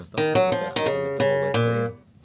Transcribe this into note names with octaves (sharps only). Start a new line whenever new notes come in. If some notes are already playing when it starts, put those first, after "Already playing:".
D#3
F#3
F3
D#3
C#3
C#3
A#2